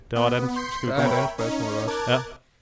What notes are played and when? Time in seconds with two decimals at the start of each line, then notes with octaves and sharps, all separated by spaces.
0.15 B3
0.56 C6 G6 B6 C#7
0.97 A#4 C#5 E5 G5 B5
1.38 C#4 D#4
1.87 A#4 A5 D6 F#6 G#6